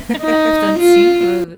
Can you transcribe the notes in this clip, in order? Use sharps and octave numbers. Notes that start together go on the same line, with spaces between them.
D#4
F4